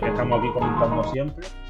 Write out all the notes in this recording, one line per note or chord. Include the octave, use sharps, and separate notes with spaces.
G#2 D#3 G#3 G#4
A#4
G#2 D#3 F#3 A#3 G#4
F4
D#4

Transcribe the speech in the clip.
estamos aquí comentando siempre,